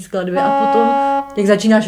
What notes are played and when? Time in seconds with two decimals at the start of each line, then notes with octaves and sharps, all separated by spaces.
0.36 C#4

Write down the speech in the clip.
skladby a potom, jak začínáš